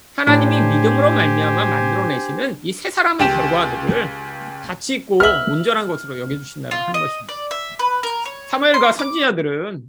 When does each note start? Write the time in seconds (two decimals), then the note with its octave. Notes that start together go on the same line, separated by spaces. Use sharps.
0.27 A2 D4 G4 C5 G#5
3.19 C#2 G4 E7
5.20 B3 E5 F6 F#7
6.71 F4
6.94 D#5
7.29 D5
7.51 E5
7.79 B4
8.03 A#4
8.25 C#5
8.74 C6
8.99 D6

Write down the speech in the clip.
하나님이 믿음으로 말미암아 만들어내시는 이새 사람의 결과들을 가치 있고 온전한 것으로 여겨주신다는 것입니다. 사무엘과 선지자들은